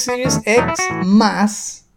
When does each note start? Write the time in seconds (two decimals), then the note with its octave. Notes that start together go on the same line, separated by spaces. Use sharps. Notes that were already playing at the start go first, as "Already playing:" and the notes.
0.09 B3
0.25 E2 D#3 F#3 A3 C#4
0.57 E2 B2 F#3 A3 D#4
0.68 E4
0.79 F#4
0.90 A2 E3